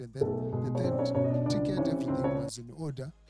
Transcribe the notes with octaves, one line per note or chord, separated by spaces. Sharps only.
B1 A3 A4
B2 G#3 G#4
C#5
B1 C4 C5
D5
C#4 C#5
B2 C#4 C#5
D#5
D4 D5
C#2 D4 D5
C3 E3 C#4 C#5
C#2 C4 C5
C#4 C#5